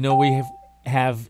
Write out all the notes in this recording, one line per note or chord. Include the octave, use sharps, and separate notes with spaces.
G5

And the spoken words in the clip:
know, we have, have